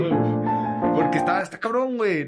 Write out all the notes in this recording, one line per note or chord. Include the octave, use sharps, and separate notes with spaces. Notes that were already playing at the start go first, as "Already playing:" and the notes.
A#2 F3 A3 D4 G#5
A5
G#5
F3 A#3 D4 A5
G#5
G5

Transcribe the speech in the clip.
Uh, Porque está, está cabrón, güey.